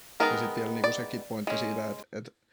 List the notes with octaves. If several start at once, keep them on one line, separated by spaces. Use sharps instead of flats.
D#3 G#3 B3 D#4 A#4
D5
G#3 C#4